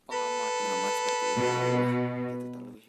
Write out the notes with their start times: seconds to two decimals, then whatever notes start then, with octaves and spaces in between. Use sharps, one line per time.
0.12 A4 B4
1.37 B2